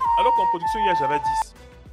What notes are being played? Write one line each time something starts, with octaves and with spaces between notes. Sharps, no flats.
C6
A#5
A5
A5